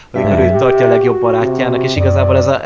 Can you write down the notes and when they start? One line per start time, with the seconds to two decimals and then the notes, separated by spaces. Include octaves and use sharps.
0.16 G2 E5
0.51 G4
1.00 F#4
1.41 C3
1.97 F#2 D5